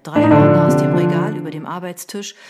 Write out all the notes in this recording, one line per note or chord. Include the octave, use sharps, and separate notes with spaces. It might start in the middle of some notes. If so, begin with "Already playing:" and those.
A2 D4
D#4
D3 D4
F3
C3
F3